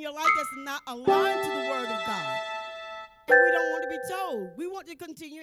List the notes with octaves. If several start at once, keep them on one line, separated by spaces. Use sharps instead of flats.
D#6 E6 C7 C#7
G4 E5 A5
B4 C5 G5 G6 A6